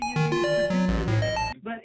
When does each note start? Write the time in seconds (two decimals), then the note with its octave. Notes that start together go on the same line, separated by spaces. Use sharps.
0.02 G#5
0.16 D#3
0.32 F4
0.44 D5
0.70 F#3
0.89 A1
1.08 A2
1.22 D#5
1.36 A5